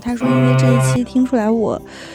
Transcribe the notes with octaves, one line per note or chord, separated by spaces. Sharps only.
C3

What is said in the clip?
他说，因为这一期听出来我